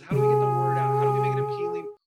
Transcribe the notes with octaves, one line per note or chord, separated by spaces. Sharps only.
C3 G#4